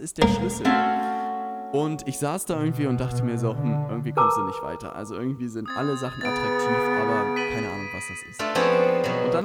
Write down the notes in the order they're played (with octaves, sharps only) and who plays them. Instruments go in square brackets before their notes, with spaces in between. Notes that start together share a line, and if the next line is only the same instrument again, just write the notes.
[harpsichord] A#3
[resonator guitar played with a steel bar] A3 C4 C#4 F#4 A4 F5
[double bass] B2
D3
[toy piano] A#4 B4 A5 A#5 D6 E6
[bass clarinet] C4 [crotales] D#6 G#6 A6
[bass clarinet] C#3 [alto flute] B3 [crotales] A6 D7
[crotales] B6 D#7 F#7
[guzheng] A3 D4 F4 A4
F3 B3 C4 D4 G#4 C#5
B2 F#3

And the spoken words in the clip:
ist der Schlüssel? Und ich saß da irgendwie und dachte mir so, hm, irgendwie kommst du nicht weiter. Also irgendwie sind alle Sachen attraktiv, aber keine Ahnung, was das ist. Und dann